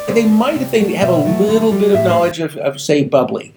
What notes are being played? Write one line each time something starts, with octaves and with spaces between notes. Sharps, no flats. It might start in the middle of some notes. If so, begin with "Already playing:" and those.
Already playing: D5
D3
A3
C3
F#3 A3
B2 E5
F#3 A3
D3
G3
A2 E5
C5